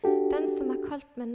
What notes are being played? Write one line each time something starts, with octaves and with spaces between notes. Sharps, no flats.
D4 F#4 G4 A4